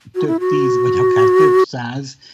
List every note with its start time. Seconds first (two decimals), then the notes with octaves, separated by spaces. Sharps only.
0.15 F#4
0.27 E4
0.40 F#4